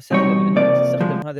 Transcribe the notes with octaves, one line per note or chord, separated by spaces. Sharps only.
E2 B2 G3 C4 D#4 C#5
F2 C3 F3 A#3 D5
F3 G#3